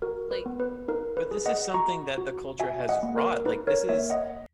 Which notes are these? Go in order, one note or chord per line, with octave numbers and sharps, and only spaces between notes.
F#4 A#4
B4
B3
B4
D#4 A#4
B4
G#4
D#5 F#5
F#4 A#5 C#6
F#4
F#4 E5 G#5
D#5 F#5
A#3
A#4
D#4 B4
A#4 C#5
A#3 C#5 E5
D#5 F#5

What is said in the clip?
Like but this is something that the culture has wrought. Like this is